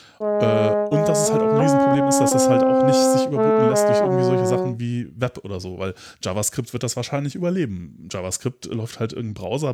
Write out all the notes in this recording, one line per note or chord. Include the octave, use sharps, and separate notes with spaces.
G#3
G#3
A3
C#4
C#4
C4
A3
G#3
F#3